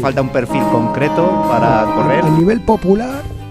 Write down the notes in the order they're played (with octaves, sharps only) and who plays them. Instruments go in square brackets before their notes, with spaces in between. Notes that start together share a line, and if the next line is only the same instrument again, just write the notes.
[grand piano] C#3
[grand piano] E3 G#3 C#4 [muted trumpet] D#4
[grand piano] C#3 [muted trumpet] D#4
[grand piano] E3 G#3 C#4
C#3
F#3 A3 C#4 F4